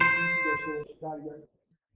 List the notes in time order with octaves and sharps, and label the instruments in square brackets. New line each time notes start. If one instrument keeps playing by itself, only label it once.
[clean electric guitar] C5